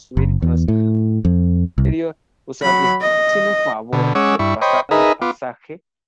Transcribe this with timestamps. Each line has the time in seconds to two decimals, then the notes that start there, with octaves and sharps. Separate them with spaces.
0.17 F#1
0.42 E2
0.68 A2
1.25 F2
1.78 C2
2.62 F#3 B5
3.01 D#5
3.93 B2 D3
4.15 G#3 C#4 C#5 F#5 D6 E6
4.39 G2 E4 C#6
4.62 C5 C#5 D#5 G5 B5
4.91 D#4 G#4 A#4 B4 D#5 E5
5.22 B3 F4 D6